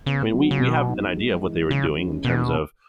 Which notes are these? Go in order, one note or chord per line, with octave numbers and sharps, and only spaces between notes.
C#3 B3
F#3
C#3
B2 F#3
D#4
G#3
E3
C#3 E3
C#4
B2 A#3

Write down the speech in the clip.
I mean, we we have an idea of what they were doing in terms of